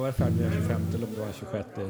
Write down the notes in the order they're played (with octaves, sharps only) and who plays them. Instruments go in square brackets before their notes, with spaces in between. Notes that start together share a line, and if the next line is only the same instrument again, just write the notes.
[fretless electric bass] F#2 A2 E3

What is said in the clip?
var färdig den 25 eller om det var den 26